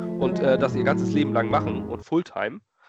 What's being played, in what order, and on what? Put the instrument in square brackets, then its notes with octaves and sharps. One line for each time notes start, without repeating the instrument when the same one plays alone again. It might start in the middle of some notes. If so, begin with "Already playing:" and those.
Already playing: [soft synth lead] F3 [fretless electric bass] A3
[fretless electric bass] F#3
G#3
G#3
B2
[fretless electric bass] A2 [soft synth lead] F#3
[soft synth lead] G#3
[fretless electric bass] G#2
F2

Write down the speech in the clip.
und äh, das ihr ganzes Leben lang machen und Fulltime,